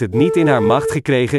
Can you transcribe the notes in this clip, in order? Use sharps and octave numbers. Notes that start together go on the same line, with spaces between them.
A4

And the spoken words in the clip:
het niet in haar macht gekregen.